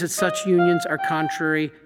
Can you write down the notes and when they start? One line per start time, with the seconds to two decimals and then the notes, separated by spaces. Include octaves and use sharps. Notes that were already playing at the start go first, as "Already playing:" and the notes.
0.18 D#5
0.59 F5
1.00 G5